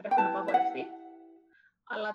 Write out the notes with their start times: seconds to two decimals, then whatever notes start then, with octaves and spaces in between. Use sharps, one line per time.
0.11 G5
0.17 E4 G4 B4 A5
0.48 E5
0.54 F#5